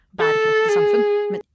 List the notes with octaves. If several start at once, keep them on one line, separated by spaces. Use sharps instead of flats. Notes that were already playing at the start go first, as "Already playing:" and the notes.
A4
G#4